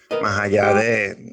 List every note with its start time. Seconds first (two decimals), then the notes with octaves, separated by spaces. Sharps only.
0.11 A#4 B4 D#5
0.26 C#5
0.62 G#3 G4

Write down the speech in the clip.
más allá de,